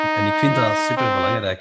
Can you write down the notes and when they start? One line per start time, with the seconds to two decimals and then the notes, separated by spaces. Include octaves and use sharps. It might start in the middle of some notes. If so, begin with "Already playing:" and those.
Already playing: D#4
0.97 C4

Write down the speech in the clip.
En ik vind dat super belangrijk.